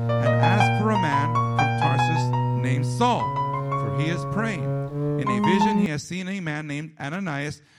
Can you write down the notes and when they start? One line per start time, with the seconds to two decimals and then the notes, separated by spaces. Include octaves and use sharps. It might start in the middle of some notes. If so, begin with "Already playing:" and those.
Already playing: A#2
0.09 D5
0.26 D#5
0.43 G#5
0.60 G5
0.95 A#5
1.12 A#2 B5
1.35 C#6
1.59 G5
1.82 B2 G#5
1.99 G#5
2.16 A5
2.33 A#5
3.20 C#3 B5
3.36 B5
3.53 C6
3.72 C#6
4.58 C#3
4.92 D3
5.26 G#3 C6
5.44 A#5
5.61 A5